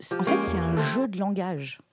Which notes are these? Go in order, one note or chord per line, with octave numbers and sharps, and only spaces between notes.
F3 G4
G#3 A#3 C#4 C#5 G5
E2
A3 C4 A4